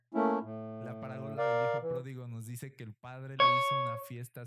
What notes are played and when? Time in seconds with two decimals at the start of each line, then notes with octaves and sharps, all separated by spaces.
0.14 A3 A#3 C#4 E4
0.42 A2
1.38 A#4 D5 F5
1.81 E3
3.40 C#5